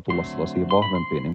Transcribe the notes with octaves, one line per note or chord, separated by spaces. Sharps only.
D3 F#3 A3 C4 C6
C6
B5
C6